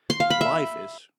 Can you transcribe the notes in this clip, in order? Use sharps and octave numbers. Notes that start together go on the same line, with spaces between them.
C6
F5
B5
E5